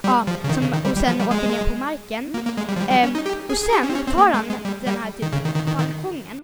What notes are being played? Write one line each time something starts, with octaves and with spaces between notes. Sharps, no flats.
G3
F3
C#3
D#3
C#3
D#3
G3
G3
F3
G3
G#3
A#3
A#3
G#3
G3
F3
G3
G3
C#4
D#4
G4
G#4
G#4
G4
C#4
C4
C#4
C4
A#3
G#3
G#3
G3
G3
D#3
C#3
D#3
D#3
D#3
D#3